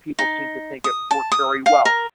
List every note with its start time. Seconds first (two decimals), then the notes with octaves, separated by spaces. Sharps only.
0.19 D#4
0.84 D#6
1.11 A5
1.32 D#6
1.66 F5
1.85 A#4